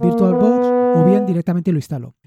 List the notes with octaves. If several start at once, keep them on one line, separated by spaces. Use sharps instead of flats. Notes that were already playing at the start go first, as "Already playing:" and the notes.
Already playing: A#3
B3